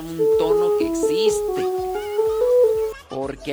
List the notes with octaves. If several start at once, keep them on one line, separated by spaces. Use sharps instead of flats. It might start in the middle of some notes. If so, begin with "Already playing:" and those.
A4
G#4
E4
A4
G#4
F#4
F#4
G#4
A4
B4
A4